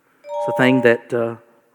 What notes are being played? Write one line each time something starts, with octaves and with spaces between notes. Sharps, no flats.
D5 G#5 A#5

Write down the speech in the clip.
It's a thing that uh,